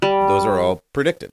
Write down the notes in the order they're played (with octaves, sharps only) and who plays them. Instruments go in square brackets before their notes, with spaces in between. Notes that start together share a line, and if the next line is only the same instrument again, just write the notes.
[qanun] G3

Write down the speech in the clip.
those are all predicted.